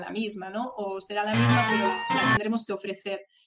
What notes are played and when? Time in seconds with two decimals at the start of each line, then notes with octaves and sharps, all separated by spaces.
1.33 A#2
1.50 A3
1.69 A#4
1.86 A#5
2.11 C4
2.22 B2 A3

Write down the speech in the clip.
la misma, ¿no? O será la misma, pero la, tendremos que ofrecer